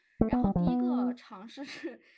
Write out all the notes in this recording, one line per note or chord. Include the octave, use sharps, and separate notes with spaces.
A3
B3
G3
F3
B3